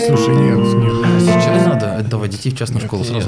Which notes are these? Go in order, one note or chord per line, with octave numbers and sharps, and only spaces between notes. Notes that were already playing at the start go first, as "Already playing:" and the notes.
Already playing: A#3
A2
G3
A#2
A#2
F3
A#2 A3
F3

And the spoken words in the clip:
Слушай, нет, нет. нет, А нет. сейчас... Не надо отдавать детей в частную школу, сразу нет.